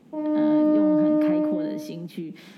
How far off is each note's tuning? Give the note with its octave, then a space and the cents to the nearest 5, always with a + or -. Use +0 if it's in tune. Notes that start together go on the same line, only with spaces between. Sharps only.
D#4 -40